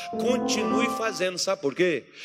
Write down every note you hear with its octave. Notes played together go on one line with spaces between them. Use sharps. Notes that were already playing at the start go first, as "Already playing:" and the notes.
Already playing: F4
A3
B3
C4
A3 G4 B4 D5
C4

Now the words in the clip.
Continue fazendo, sabe por quê?